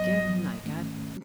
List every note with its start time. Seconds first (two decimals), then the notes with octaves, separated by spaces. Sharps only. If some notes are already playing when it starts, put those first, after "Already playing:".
Already playing: G#2 F#3 B3 D#5
0.63 G#2 D#3 A3 C#4